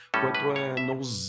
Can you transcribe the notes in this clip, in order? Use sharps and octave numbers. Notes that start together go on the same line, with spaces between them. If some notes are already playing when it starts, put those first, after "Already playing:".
A2 G3 C#4 A4
B4
C#5
E5